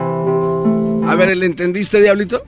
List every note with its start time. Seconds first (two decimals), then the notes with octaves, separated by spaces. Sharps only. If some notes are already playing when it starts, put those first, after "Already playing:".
Already playing: C3 E3
0.26 C3
0.64 A3
1.02 E3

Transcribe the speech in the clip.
A ver, ¿le entendiste, Diablito?